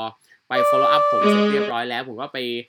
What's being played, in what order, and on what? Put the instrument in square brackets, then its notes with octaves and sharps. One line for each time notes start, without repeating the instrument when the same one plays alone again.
[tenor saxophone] D5
[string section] G#3